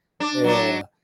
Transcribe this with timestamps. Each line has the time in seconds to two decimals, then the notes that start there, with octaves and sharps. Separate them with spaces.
0.20 D4
0.44 F#3 D4